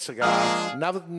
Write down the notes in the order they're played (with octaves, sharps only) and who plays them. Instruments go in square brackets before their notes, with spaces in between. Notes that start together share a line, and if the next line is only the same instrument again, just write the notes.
[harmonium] F3 G#3 [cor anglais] A#3 [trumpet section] D4 G#4 [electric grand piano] F5 D#6 F6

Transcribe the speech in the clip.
cigar, none-